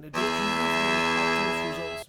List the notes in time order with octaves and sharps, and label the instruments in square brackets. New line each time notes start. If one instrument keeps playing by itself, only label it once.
[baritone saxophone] E2 [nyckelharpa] G#4 E5